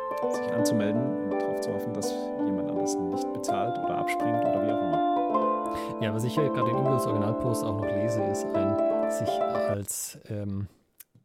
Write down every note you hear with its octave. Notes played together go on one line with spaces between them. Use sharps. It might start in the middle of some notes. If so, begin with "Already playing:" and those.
Already playing: A4 C5
D5
B3
D5
D4
A3
G3 D5
B3
B3
D4
G3
C4
F4 F5
F4
D4 D5
F5
E5
F4
F5
F4 F5
B4
A3 C5
B4
E4
A3
E4 C5
C5
G3
E5
D4
A3
G3 D5
G3
E4 E5
E5
A3
D5
G3 F5
E5
D5